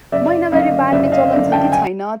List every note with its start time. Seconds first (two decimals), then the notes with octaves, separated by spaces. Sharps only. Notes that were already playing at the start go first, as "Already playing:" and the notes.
0.12 F#1 D5 E5
0.52 F#2 D3 D#5 F5
0.92 F#1 D5 E5
1.12 D#5 F5
1.32 F#2 D3 D5 E5
1.52 G5 A5
1.72 G#5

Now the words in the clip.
महिनावारी बार्ने चलन छ कि छैन?